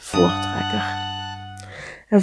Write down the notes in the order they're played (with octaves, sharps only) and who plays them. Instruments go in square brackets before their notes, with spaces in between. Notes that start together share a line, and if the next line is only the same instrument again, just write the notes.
[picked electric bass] G2 [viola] F#5 [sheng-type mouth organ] A5 F#6 [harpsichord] D#6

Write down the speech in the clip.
voortrekker. En